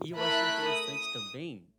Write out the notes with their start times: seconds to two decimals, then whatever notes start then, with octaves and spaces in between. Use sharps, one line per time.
0.15 A3 E4 A#4 B5 F#6
0.67 D#6